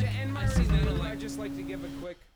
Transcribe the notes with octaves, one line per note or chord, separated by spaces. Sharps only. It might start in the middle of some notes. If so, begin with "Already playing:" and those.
Already playing: G#2
G#2
F3
D#3
C#3
C#3